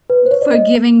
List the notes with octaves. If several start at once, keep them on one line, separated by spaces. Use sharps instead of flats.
B4
C5
C#5
D5
D#5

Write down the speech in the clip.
forgiving